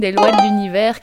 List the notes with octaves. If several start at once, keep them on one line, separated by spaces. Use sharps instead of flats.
G#4
C5
E5
G#4
G5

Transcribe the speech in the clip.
des lois de l'univers